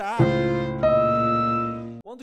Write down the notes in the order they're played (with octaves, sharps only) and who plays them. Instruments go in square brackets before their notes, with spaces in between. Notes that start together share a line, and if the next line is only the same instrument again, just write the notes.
[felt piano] C#2 A2 [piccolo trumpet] F4 [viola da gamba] C5
[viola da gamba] A#2 [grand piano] D#5 [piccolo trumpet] E6